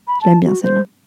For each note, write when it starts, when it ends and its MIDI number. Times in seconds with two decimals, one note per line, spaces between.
0.08 0.19 83
0.21 0.40 81
0.45 0.62 66
0.63 0.80 72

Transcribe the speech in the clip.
Je l'aime bien celle-là.